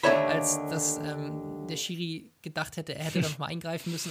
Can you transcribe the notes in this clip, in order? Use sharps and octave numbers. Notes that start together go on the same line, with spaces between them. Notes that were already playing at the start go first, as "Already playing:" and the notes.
D#2 D3 A3 C#5 E5 B5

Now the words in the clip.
als dass ähm, der Schiri gedacht hätte, er hätte da noch mal eingreifen müssen.